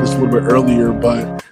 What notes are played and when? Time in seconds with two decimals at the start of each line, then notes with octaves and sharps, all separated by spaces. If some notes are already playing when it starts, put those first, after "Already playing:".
Already playing: C#2 C#3 F3 C5
0.50 C#2 C#3 F3 D5
0.63 D#5
0.76 D5
1.17 C#3 F3